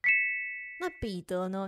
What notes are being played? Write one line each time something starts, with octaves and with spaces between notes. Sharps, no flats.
B6 C#7 E7